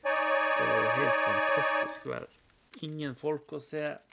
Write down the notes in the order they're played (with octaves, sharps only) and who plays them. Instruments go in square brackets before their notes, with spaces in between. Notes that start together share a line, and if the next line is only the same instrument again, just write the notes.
[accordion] D#4 C#5 D5 G#5